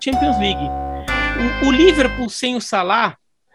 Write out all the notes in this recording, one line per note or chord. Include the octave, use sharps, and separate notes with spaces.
C#2 F#5
G#1 C4 D4
C5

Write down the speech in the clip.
Champions League. O, o, Liverpool sem o Salah,